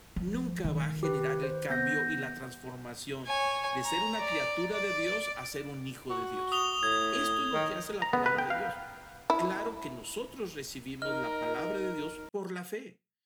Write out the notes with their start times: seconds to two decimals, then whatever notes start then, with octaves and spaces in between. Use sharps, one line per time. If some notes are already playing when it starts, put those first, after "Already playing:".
0.16 F3
0.64 D#3
1.03 G4 B4
1.43 C5
1.70 B3 G6 A#6
3.26 C#5 G#5
3.85 A#5
4.19 D5
4.74 D5
6.10 F#4
6.52 D#6 F7 G7
6.83 A2 G#6
7.54 D#3
8.02 A#5
8.13 B3
8.26 B4
8.38 G5
8.50 F5
9.30 E4
11.02 D#4 A#4 D#5 F6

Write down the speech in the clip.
nunca va a generar el cambio y la transformación de ser una criatura de Dios a ser un hijo de Dios. Esto es lo que hace la palabra de Dios. Claro que nosotros recibimos la palabra de Dios por la fe.